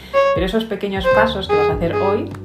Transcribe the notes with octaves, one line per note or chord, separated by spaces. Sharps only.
C#5
C5
G#4
G#4